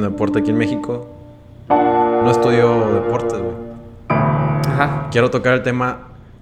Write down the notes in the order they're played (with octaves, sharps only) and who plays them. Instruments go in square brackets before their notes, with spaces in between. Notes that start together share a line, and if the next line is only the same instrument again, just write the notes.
[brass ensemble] D4
[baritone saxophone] A#2 [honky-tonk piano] D4 F#5 A5
[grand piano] E1 D2 A2 B5 D#6 D7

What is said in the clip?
el deporte aquí en México, no estudió deportes, güey. Ajá. Quiero tocar el tema,